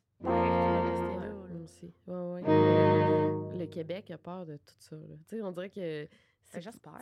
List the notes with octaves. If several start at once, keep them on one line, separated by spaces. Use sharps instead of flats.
F2 F3 A#3
G#2 D#3 F#3 A#3 D#4